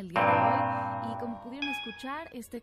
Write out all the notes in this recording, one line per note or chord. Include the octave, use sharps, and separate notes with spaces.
G2 A#2 C4
G#5